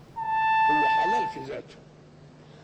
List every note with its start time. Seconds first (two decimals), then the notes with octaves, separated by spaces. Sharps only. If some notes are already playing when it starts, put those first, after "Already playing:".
0.19 A5